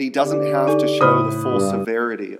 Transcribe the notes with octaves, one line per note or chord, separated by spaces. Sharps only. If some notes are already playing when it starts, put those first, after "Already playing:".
D3 G4 D5
D#4 A4 G#5
A2 C#3 C5 B5 D#6 F6
G2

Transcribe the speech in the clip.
he doesn't have to show the full severity